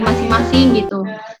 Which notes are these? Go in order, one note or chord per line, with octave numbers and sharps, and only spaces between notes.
E2 E3 G4
E2 E3
F4
F2 F3
G4